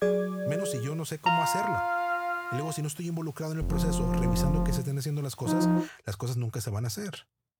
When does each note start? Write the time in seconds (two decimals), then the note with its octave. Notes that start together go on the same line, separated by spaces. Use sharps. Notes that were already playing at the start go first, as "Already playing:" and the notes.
0.02 F#3 G#4 D5 D6 G#6
1.26 F4 F5 A#5
3.61 F1 F3
5.45 F3 D#4